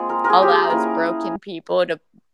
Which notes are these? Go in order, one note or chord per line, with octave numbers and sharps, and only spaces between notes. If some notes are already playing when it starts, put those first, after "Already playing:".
Already playing: G#3 A#3 C4 F4 G#4
A#4
A#4
G#4
G4
G#4
A#3 C#4 E4 A#4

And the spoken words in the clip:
allows broken people to